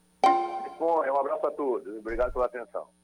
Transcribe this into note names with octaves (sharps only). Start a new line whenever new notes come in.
F4 G5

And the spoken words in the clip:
Dispõe, um abraço a todos. Obrigado pela atenção.